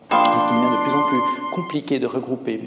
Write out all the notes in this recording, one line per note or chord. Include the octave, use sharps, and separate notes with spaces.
F3 A#3 D4 F5 G5 B5 C6 D#6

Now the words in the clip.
qui devient de plus en plus compliqué de regrouper.